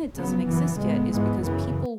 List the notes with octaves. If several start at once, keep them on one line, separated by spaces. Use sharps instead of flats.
C#3 F#3 B3
F#2 C#3 E3 B3
A2 G#3 B3
G#2 E3 G#3 B3
F#2 C#3 E3